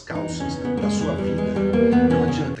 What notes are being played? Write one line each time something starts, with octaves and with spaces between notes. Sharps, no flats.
E3
D#4
E2
C#4
C#3
C#3 B3
A#3
C#3 G#3
E2 E3
E2 G3
E3 G#3
E2 G3
E2 A#3
E2 B3
E3 C#4
C#3